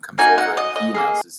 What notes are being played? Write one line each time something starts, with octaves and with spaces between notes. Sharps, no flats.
A#3 D#4 F#4 G#5
F#5
D#5
D#5
A#3 F4 G#4